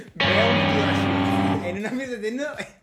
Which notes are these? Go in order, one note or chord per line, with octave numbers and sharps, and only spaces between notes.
G2 C#4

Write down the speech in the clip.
ve a un tío así, en una mesa de tecno.